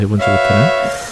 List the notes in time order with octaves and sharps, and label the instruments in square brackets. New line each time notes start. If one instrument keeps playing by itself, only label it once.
[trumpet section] F#4 B4 E5 [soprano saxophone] C#5 [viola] F5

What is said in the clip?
이번 주부터는